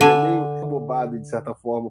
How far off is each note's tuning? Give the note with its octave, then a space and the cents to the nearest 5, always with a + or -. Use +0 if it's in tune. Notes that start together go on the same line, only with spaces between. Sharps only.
D3 -5 G#5 -10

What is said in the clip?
Ele é meio abobado de certa forma.